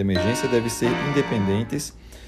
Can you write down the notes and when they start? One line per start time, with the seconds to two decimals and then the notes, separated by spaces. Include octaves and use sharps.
0.15 F#1 D4 F4 F#4 D#5 A#5 G6
0.84 E2 G3 A#3 D4 F4 D5 F#5
1.27 F#2 D3